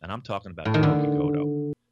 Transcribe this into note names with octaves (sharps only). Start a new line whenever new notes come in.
A2
D#3
D3